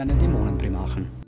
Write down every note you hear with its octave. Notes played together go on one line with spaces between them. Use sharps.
B1 C4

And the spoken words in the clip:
einen Dämonenprimachen.